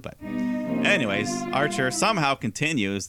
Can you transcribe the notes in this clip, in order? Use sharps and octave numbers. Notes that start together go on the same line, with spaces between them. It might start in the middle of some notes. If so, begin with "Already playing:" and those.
B2 G3 B3 D#4
C3 F3 A#3 C#4 D#4
D3 G3 B3 F4
A#2 G3 A#3
B3 E4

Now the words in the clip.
But anyways, Archer somehow continues.